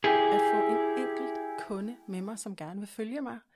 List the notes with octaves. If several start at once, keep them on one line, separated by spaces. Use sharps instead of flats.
E4 G4 G#4